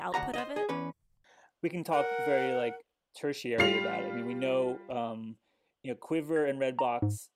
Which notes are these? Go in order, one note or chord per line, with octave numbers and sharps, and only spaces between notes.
D2 F#4 F#5 A#5
C5 D#5
G#4
E2 C#4 B4
A#4 F#5
G3 F4 C7 F7
G#6
A#5
G#2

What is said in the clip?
output of it? We can talk very like tertiary about it. I mean, we know um, you know Quiver and Redbox.